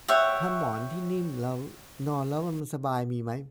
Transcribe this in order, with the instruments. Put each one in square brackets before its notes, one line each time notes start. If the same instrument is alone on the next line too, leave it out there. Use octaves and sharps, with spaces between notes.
[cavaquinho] C#5 E5 F#5 G5